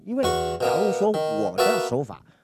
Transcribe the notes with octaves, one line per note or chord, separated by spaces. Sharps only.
E2 F#4 C#6
B2 A#3 B3
D#3
A#3 B3 F#4 B4 E5 A5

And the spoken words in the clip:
因为假如说我的手法